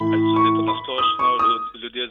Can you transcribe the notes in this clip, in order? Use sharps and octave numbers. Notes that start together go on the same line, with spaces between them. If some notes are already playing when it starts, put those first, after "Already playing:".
Already playing: A2 E3 B5
C#6
B5
D#6
C#6
D#6